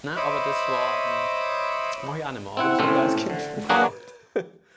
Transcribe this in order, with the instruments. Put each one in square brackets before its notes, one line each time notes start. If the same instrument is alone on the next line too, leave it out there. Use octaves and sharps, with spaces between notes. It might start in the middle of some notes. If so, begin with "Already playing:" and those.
[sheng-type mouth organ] C5 C#5 D#5 E5 B5 D6
[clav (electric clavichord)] C4 E4 F#5
A2 C3 A3 C4 C#4
D3
F#3 A#3 D4 F#4 G#4 B4